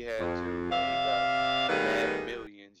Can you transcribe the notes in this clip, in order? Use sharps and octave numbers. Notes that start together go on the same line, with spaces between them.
F2
C3 D5 E5 F5
D#3 G3 A3 B3 G#4 B4